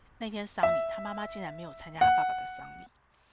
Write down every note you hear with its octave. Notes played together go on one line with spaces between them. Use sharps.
E5
F#5